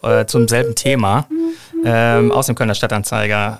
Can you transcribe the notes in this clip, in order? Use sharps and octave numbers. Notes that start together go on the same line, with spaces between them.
B4
A#4
A#4
C#5
D#4
E4
E4
G#4